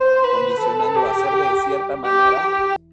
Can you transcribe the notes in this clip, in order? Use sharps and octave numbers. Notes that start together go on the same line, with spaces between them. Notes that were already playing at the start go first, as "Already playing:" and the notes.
Already playing: C5
B4
A4
G4
G4
G4